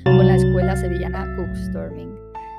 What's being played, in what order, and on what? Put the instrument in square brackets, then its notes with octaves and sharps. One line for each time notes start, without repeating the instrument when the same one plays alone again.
[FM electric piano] C2 F#3 A6